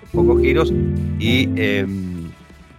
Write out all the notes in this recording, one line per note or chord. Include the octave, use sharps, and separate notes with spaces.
D2 C3 E3 A#3 D4 F4
G4
F2 D3 G3 A#3
G2 E3 A3 C4